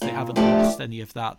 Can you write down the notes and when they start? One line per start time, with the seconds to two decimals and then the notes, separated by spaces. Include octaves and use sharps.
0.02 A#2
0.36 F3 A3 D4 G4